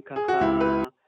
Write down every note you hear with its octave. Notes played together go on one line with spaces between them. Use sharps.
G#4
F#4
C#2 E4
B4